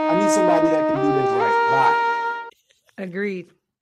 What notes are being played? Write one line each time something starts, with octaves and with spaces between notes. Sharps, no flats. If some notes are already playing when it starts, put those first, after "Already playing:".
Already playing: D#4
G4
A#4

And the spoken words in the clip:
I need somebody that can do this right. Bye. Agreed.